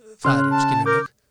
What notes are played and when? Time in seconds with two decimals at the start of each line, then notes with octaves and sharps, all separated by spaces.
0.25 C#3 C6 F6 F#6
0.51 A5
0.86 A#4 D6 G6